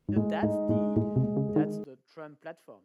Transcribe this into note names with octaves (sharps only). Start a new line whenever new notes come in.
G#2
A2 G#3
A2 D#4
A2 G#3
A2 G#3
C3
G#3
C#3
G#4
D#3